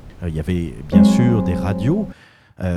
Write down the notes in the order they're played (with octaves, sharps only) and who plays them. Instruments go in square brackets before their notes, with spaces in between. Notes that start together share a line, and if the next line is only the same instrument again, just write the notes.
[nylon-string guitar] F#3 G#3 C4 F#4 C5 C#5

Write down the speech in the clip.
Euh, il y avait bien sûr des radios.